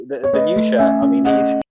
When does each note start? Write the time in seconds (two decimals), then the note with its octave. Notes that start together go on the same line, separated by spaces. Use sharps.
0.24 C#5
0.33 A3 B4 D#5
0.56 A3
0.79 C#4 E5 G#5
1.03 C#4
1.25 G#4 D#5 F#5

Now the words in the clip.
Or... The the new shirt. I mean, he's